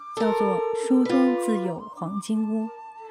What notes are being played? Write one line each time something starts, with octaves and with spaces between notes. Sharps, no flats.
A4 A#4
F4 B4